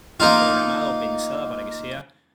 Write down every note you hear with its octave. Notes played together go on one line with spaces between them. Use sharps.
A#3 D#4 F4